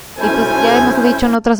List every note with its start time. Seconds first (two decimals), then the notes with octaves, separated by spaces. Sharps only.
0.18 B1 C#4 E4 A4 C5 G#5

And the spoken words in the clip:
y pues ya hemos dicho en otras